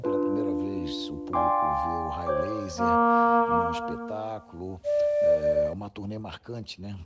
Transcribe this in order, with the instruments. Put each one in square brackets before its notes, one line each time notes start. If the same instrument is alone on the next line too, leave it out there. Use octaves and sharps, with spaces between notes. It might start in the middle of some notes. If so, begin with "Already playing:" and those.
[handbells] D4 F4 B4
D5 F5 G5 G#5 C6 D6
C5 C#5 D6
[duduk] A#3
[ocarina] D5